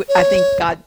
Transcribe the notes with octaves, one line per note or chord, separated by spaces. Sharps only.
C#5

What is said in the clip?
I think God